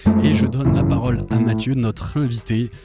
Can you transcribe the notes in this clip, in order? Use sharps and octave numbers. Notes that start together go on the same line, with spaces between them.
F#2 G#3 A3
G#1 F#2 C#3 E3
G1
A2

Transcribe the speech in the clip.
et je donne la parole à Mathieu, notre invité.